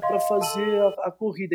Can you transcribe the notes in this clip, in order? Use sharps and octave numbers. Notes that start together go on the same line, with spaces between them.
D#5 F5 C6
A4 A5 E6 D#7 F#7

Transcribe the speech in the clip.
para fazer a, a corrida.